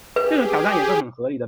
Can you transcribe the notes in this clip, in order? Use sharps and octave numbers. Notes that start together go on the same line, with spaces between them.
G4 G#4 B4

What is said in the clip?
这种挑战也是很合理的。